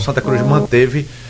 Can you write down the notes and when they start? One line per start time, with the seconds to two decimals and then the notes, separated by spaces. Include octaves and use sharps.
0.22 G#2 B2 G#3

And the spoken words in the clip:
Santa Cruz manteve,